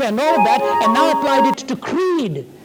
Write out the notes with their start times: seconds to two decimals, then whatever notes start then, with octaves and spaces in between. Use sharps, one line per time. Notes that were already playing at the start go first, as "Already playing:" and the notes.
0.22 F4 G#4 C#5 A#5
0.35 G#5
0.45 G#5
0.58 F4 G#4 C#5
0.70 A#5
0.82 C#6
0.93 C#4 G#4 C#5 A#5
1.11 A#5
1.29 C#4 G#4 C#5 A#5